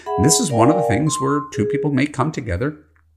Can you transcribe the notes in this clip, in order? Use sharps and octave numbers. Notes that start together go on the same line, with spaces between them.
G#4 E5 F#5 B5
A#4 D5 F5 G5 G#5
C6
G#4